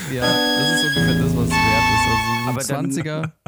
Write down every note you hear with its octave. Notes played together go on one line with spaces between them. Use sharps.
B3 D4 G#6
A1 E2
A5 C#6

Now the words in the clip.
Ja, das ist ungefähr das, was es wert ist. Also so ein Aber dann- 20er.